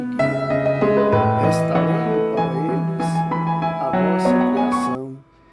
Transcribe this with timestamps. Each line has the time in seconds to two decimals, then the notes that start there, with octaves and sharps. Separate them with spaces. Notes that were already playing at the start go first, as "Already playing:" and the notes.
Already playing: B3
0.19 C#3 E5
0.50 C#3 D#5
0.66 D#5
0.81 G#3 D#5
0.97 B4
1.12 A2 B4
1.43 E3 D#5
1.75 E3 F#5
2.06 A3
2.37 E3 G#5
2.68 E3
2.99 E3 G#5
3.15 G#5
3.31 E3 B5
3.47 G#5
3.62 E4 G#5
3.93 F#3 F#5
4.25 B3 C#5
4.40 F#5
4.56 B3 G#5
4.72 C#6